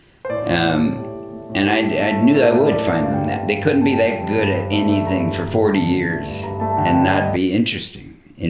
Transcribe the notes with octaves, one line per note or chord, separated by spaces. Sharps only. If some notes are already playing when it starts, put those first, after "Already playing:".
C5
A2 D5
A2
A3
A2
A2 G4
A2
A3
A2 G4
A3 A4
A2
A3
A2
A3 A#4
A3
A3 D5
A3
G2 F5
G5
A3
F5
G2
A3
G2 G5
A5
A3 G5
G2
G2
G2
G2
A3
A3
G2 A#5
G2
A3
G2
D3 A5
A3
A3
G2
G2 A#5
A3 A5
D3 G5
G2 G5
D#5